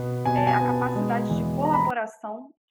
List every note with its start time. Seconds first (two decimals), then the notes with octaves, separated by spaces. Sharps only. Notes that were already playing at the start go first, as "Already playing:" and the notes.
Already playing: B2 B3
0.25 B2 G#5
0.36 A5
0.47 G#5
0.61 B3
0.95 G#3
1.30 E2
1.65 A#5
1.73 B5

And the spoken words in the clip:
é, a capacidade de colaboração